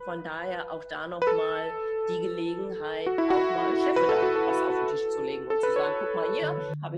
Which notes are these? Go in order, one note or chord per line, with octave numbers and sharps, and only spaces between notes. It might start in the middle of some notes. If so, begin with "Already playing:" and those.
Already playing: B4
B4
A4
F#4
E4
F#4
B4
A4
F#4
A4
A4
B4
C#5